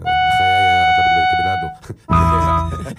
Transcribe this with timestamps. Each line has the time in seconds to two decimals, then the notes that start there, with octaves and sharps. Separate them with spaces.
0.07 F#5
2.10 A#1 E2 E4 D#6